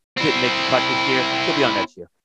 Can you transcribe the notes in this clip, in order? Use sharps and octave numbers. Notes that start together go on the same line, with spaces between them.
C4 E4